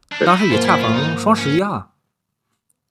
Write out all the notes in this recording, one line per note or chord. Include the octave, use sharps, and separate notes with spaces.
D4
D#4
E4
G#2 F3 A#3 F4
E4
F4
D#4
C#4